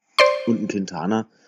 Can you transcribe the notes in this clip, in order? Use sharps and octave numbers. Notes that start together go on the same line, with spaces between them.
C5 D5 C6